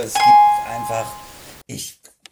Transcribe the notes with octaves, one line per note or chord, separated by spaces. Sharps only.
G#5 C6